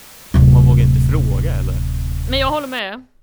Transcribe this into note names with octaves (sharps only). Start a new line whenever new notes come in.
D1 C3